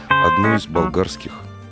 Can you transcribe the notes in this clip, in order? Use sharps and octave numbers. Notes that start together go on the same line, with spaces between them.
C#3 C5
G#3 C#4
F#3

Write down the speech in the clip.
одной из болгарских